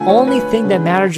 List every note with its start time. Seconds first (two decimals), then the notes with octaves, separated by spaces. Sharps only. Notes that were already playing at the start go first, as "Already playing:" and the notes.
Already playing: D3 F3 A3 G#5
0.08 C#5
0.27 B4
0.64 D3 G#3 C#4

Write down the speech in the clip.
only thing that matters